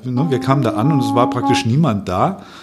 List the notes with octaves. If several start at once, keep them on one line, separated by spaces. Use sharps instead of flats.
C#4
C4
D#4
C#4
C#4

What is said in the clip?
Ne? Wir kamen da an und es war praktisch niemand da.